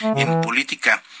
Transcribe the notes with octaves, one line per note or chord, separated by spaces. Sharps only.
A3
C#3
E3